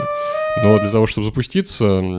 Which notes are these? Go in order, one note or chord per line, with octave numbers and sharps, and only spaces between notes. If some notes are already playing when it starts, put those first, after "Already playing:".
Already playing: D5
D#5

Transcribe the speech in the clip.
но для того, чтобы запуститься,